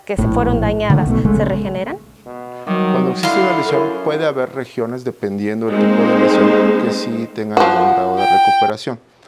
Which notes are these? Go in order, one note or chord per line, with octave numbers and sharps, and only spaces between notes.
A#1 A2
D3 D#3 A3
B1 B2 A3
A#1 C#3 G#3 A3
B2
D#3 F#3 G3 D6
D3 E4 F5 C6
F#2 A4 A#4
G#3 A#3 C4 D#4 C5
F3 F#4
G5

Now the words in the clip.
que se fueron dañadas, ¿se regeneran? Cuando existe una lesión, puede haber regiones, dependiendo del tipo de lesión, que sí tengan algún grado de recuperación.